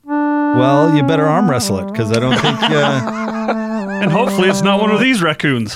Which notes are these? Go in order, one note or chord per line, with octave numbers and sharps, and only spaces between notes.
D4
C#4
B3
G3
A3
G3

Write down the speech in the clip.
Well, you better arm wrestle it because I don't think. Uh, And hopefully it's not one of these raccoons.